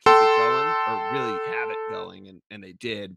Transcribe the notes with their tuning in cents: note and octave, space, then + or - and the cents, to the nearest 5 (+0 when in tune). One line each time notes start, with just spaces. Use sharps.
A4 +0 G5 -35 C6 +0